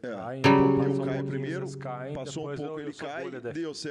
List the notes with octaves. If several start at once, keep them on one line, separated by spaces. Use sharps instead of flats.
C#3 F#3 G3